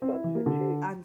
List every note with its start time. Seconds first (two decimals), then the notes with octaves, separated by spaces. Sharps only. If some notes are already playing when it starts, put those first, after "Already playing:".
0.02 C4
0.13 E4
0.24 E3
0.35 A#3
0.46 D3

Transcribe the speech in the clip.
San Suu Kyi. Aung